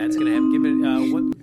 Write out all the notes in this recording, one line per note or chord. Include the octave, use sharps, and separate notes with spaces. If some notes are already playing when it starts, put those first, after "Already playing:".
Already playing: D#4
D#4
C4